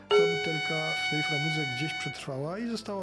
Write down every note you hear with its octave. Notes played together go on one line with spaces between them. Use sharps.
G#4 F#5